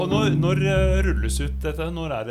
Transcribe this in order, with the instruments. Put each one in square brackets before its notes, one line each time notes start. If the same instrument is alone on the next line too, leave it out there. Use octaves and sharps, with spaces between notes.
[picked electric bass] A#1 D3 B3 D4
C2